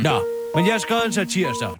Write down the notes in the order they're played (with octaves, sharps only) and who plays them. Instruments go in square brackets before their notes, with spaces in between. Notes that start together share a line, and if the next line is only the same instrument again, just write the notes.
[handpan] A#4
[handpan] D#5 [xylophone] A#5
[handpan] A#3
[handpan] A#4 [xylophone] B5